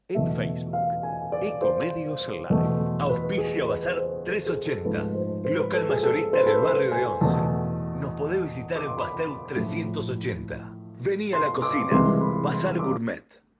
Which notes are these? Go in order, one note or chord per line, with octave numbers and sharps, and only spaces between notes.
E2 B2 A3 E5
F5
G#5
D5
C5
E2 B2 A3
B4
G#4
B4
C5
A4
G#4
A4
G#2 F3 A3 B4
C5
C5
B4
A4
G#4
A4
C5
B4
A4
B4
C5
G#5
E2 B2 A3 A5
D6
C6
B5
A2 F3 A3
C6
D6
C2 C3 E3 G#3 C6
B5
C6
D6